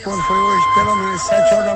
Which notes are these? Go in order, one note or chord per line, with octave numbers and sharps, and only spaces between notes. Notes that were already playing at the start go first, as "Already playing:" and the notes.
C6
E5